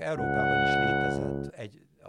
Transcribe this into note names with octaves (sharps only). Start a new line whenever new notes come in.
C#2 F#5